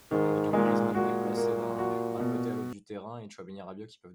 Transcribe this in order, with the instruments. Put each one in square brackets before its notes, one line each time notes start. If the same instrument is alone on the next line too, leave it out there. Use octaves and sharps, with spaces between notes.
[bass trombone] G#2 [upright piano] D#3
[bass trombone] A#2 [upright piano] G#3
[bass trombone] A#2 [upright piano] F#4
[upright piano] A#3
F#4
B2